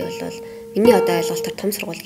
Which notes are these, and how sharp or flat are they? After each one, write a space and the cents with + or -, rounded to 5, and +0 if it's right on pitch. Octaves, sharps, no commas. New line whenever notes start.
A#4 -25
A#4 -25